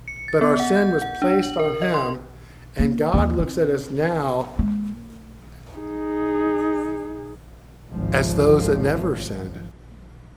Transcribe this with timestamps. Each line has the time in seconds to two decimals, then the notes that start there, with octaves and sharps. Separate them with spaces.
0.08 C#7
0.28 A6
0.41 B3
0.60 F#5
0.75 G6
1.02 F#5
1.22 D4
1.43 F#7
1.59 A#4
1.82 D#5
1.94 C6
2.79 A#3 D#4
3.14 D#2 E3
3.39 C4
4.59 G#3
5.76 D#4 G#4
7.89 G#1 C#2 F3